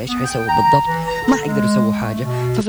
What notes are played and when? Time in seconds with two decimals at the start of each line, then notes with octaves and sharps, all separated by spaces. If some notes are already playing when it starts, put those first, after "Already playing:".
0.09 B3
0.25 G5
0.49 A#5
0.87 E3
1.07 A#5
1.23 D3
1.47 G#3
1.99 A3
2.23 B2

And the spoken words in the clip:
إيش حيسووا بالضبط؟ ما حيقدروا يسووا حاجة. ففي